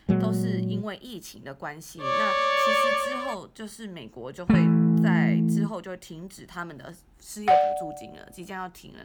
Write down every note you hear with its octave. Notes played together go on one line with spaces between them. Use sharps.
A#2 F#3 G#3
C#5 D5
E3 A3
D5 F#5